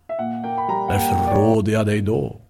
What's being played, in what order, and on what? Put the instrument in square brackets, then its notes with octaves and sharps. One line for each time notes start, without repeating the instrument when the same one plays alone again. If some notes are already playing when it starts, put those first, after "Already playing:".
[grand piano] E5
A#2 F#5
A#3 G5
B5
G3 A#5
F#5
A#3 G5
A#2
D5
C#5